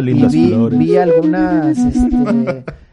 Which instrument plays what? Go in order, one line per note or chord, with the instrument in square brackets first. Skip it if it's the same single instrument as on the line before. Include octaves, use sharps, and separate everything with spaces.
[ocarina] B3
B3
A#3
B3
G#4
B4
D#4
D#4
D#4
D#4
B3
B3
B3
A#3